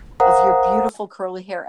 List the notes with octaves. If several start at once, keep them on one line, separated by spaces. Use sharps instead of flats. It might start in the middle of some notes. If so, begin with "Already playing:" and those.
A#4 C5 F5 F#5 A#5 D#6